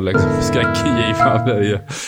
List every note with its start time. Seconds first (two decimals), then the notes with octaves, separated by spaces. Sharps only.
0.14 F2 G#2 D3 B3 E4 A4 A#4 F6
0.64 F6
1.20 A#2 F5 E6 F6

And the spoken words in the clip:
Liksom. Skräckingivande.